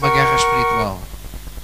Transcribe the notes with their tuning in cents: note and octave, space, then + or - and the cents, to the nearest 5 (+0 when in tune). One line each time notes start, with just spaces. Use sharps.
A#4 +5 F#5 +20 C#6 -5